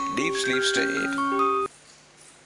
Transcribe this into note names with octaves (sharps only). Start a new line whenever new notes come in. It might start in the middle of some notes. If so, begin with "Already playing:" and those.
Already playing: C#4 C#6
G4
G#6
G6
G4
F6
G6
C#4 G6
F6
C#4
C#6
G4
D#6